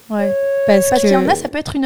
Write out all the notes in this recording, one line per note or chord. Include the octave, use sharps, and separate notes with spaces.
C#5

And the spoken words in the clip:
Ouais. Parce, Parce qu'il y en a, ça peut être une.